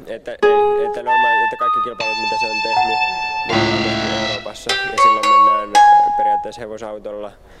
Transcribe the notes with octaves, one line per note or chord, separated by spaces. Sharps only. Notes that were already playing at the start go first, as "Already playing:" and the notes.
G#4
A5
D#6
A5
F#5 A#5
C#2 A2 E5 F5
G4
C#5
C#5
G#5